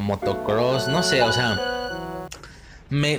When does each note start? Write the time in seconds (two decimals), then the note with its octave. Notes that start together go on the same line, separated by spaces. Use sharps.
0.22 B1 A3 F#4 F5
0.71 F#3 F#6
1.20 A#4 G#5 B5
1.56 B3 C5 C#5
1.90 E3 F#3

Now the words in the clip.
motocross, no sé, o sea, me,